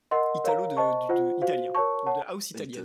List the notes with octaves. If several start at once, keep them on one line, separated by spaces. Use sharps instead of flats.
A#4 D#5 F#5 C6
A#4 C#5 F5 A#5
C5 D#5 A5 C#6
F4 C5 F#5
F#4 C5 F5
A#4 C#5 A5 C#6
C#5 F#5 A5